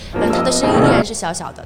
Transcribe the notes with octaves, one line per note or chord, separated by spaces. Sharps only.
G2 F3 A#3
D#5 E6
B3
D#2 A2 C#3 G#4 D#5 G5
C2 D#3 E3 C#5 D5
A#2 F3 C#5 E5 F6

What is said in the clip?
嗯，他的声音依然是小小的。